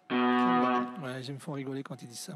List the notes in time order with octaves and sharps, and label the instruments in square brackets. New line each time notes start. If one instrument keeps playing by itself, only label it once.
[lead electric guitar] B2